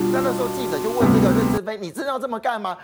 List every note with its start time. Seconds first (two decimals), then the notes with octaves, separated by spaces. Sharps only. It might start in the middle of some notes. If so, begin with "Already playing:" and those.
Already playing: B2 G3 D4 F4
1.00 D2 C3 G3 B3